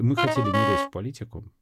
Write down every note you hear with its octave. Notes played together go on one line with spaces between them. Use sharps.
F4
D#4
C#4
D5
C#4